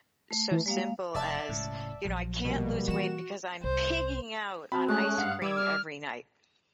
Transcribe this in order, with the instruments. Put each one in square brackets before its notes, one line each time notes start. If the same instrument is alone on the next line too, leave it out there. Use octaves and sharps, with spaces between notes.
[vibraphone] A3
[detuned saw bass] E3
[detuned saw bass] G3 [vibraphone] G#3 A#3 F5
[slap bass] F1 [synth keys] D5 E5 A5
[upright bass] E1 G#3 [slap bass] A2 C#3
[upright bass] A#1 [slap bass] F3 F#3
[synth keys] B2 [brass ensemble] G3 A#3
[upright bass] E3 [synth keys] F#4 E7
[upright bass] C2 [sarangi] C5
[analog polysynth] C4 [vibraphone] F#4 [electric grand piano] A5 B5
[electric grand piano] G#3 [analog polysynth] A3 C#4 [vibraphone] D#6 [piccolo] F#6
[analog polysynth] G2 F5 F#5
[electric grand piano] G3 [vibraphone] D5 [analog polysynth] D6 E6 G#6
[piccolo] F6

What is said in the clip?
so simple as, you know, I can't lose weight because I'm pigging out on ice cream every night.